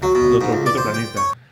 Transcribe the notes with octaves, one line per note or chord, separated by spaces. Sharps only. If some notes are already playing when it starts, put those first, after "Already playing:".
F#3
B2
G#2
C#2
D5
C5
G5
C#5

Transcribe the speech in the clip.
de otro, de otro planeta.